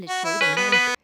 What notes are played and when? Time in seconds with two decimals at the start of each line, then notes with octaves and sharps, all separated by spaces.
0.09 F#4
0.24 E4
0.41 C#4 B4
0.57 B3 B4
0.72 B3 B4